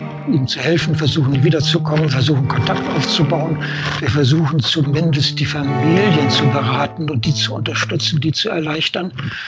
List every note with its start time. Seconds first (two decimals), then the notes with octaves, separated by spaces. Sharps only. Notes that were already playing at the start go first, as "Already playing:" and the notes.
Already playing: D3 D#3 G3 A#3
0.81 D#3
1.07 D3
1.34 D#3
1.62 D#3
2.42 F#3 A3 C4 G4 A#4
3.22 D3
4.84 D#3
4.97 D3
5.09 D#3
5.24 D3
5.64 A2 C3 A3 C4 F#4 A4
7.25 A2